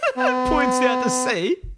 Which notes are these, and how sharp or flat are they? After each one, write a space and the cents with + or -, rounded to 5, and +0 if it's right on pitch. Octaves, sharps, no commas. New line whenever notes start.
B3 +45